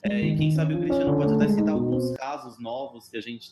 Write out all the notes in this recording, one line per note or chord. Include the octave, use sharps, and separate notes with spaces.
G#3
D#3
D#3
C#4
F3
C#4
D3
A3
G#3
D#4
B2
C4